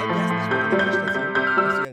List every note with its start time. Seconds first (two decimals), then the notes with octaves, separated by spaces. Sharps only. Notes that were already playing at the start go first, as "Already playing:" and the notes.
Already playing: A2
0.09 F3
0.30 A2
0.51 C3 G6
0.72 G3
0.79 G6
0.93 G3
1.08 G6
1.15 C3
1.35 C3 G6
1.47 F6
1.57 G3 E6
1.70 F6